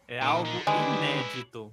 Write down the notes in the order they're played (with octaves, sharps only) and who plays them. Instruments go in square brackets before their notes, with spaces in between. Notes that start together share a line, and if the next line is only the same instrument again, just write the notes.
[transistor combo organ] A#2 [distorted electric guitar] C#3 [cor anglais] D#4
[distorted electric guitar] D3
[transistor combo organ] D3 D#3 G4 [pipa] G#3 [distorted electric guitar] D4 E4 [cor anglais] B4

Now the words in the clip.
É algo inédito.